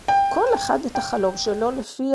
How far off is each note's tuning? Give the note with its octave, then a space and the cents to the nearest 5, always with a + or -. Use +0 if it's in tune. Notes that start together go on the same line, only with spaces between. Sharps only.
G5 +20
G5 +0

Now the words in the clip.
כל אחד את החלום שלו לפי